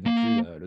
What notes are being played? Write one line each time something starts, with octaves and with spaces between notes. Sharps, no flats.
A#3